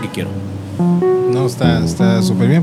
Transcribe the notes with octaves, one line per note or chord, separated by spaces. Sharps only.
G2
F3
F#4
E2
F#3